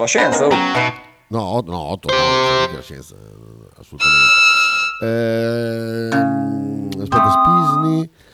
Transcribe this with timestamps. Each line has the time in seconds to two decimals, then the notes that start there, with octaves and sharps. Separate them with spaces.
0.18 D3 E3 B4 C5
0.32 D#3 G#3 A#3 B3 C#4
0.51 C#3 F#3 G5 A#5
0.75 B2 B3 D#4 B4 E5
2.09 G4 C5
4.01 E6 F6
6.12 C#3
7.12 A3 C4 D#6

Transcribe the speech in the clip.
la scienza, oh. No, no, 8 no, c'è mica la scienza, assolutamente. Ehm, aspetta, Spisni,